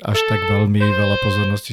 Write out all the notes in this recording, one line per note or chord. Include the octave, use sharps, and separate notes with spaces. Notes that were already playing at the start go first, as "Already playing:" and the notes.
A4
C5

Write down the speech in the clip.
až tak veľmi veľa pozornosti